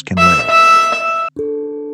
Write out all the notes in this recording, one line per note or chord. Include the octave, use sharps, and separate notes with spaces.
E5
E5